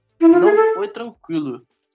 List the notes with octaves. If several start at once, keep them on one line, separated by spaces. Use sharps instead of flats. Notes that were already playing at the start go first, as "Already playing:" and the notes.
E4
F4
G#4
A4